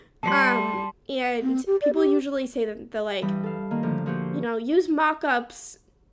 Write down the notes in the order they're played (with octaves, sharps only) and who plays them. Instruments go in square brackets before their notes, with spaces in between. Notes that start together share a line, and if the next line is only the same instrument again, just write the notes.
[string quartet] G3 [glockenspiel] A5 C6
[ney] C4
G4
D5
G4
[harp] G2 E3 G3 B5 D#6
A4 F5
D#3 A#3
A2 D3 F3 A3
A#2 F3 F#4 G4 C5